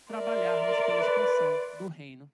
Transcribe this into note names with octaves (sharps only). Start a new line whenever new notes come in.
A#4 D5 E5 C6
B4